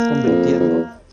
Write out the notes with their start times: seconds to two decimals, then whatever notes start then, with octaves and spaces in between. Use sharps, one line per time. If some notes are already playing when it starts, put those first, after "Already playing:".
Already playing: A#3
0.26 E2
0.32 F2
0.60 F2
0.68 E2